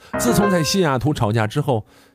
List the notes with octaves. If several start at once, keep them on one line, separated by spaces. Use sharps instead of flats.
C2 D#5
A#2 G#3 F4
C5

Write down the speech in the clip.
自从在西雅图吵架之后。